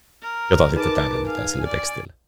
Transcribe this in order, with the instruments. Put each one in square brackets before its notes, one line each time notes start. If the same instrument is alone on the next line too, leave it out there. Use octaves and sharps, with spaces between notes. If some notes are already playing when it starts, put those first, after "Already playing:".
[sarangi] A#4
[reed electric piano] D#4 G#4 B4 [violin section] A#4 D6 [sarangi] A5
[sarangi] F5 [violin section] G#5
[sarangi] D5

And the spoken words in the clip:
jota sitten täydennetään sille tekstille.